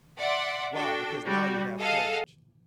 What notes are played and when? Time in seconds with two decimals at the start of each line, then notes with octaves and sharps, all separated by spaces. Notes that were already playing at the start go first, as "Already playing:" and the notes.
0.18 D5 E5 F#5 C6
0.74 D4 F#4 A4 G5
1.23 G3 F#4
1.78 G#4 A4 D#5 F5 F#5